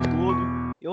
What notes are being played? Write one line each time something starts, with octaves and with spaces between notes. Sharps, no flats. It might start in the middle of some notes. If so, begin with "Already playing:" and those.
Already playing: E2 B2 D6
C#6